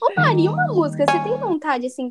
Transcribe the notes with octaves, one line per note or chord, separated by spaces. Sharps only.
D#3 G3 A#3
C#4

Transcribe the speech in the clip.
Ô, Mari, uma música, você tem vontade, assim?